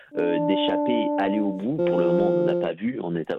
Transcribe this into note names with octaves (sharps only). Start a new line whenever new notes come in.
D4
F3